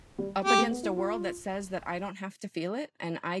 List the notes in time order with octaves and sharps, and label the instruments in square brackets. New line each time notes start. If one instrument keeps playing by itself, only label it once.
[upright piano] G3
[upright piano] G#3 [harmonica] G4
[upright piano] A3
B3
E4
F4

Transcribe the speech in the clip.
up against a world that says that I don't have to feel it and I